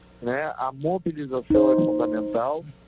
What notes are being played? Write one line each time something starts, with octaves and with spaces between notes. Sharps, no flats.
D#4 C5